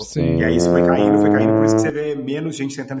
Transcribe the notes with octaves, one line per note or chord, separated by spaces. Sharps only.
E2
F2
G#2
A2